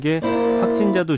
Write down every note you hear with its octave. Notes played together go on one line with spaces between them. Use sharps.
A#3 E4 C5 D5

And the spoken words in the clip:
게 확진자도